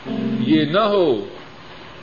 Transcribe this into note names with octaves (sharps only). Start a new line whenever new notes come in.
C3 G3 A3 A#3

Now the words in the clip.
یہ نہ ہو،